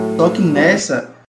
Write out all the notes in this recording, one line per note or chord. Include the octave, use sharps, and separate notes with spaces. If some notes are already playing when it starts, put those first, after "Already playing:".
Already playing: A2 F#3 A3
D#3 G3 C4 E4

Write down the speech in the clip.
Só que nessa,